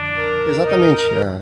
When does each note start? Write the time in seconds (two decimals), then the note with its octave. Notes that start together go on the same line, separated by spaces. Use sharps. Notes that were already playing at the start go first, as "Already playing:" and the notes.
Already playing: D4
0.18 A#4
0.63 D#4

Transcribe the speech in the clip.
Exatamente.